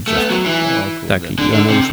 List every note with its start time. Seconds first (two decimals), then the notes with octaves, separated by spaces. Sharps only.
0.08 A3
0.15 B3
0.30 F#3
0.46 E3
1.39 D3
1.54 D3
1.70 C3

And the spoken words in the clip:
drzewko. O, kurde. Tak, i ono już